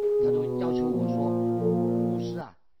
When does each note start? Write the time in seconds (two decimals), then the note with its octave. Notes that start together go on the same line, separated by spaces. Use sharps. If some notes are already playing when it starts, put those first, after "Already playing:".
Already playing: G#4
0.21 B2
0.91 A#2 F3
1.60 A#2 F3 A4